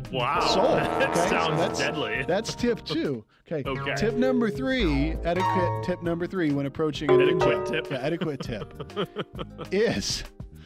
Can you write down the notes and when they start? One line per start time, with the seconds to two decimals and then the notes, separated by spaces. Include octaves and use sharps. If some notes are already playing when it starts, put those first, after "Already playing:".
0.36 E2 A#3 D#4 A4
3.75 C#3
4.80 A1
5.36 A2 C#5 A#5
7.09 F#4 G#4 D#5
7.41 A4 D5 D#5 F5 A#5